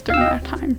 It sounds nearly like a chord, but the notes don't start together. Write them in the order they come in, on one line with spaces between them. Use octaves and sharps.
F5 E6 G5 D#5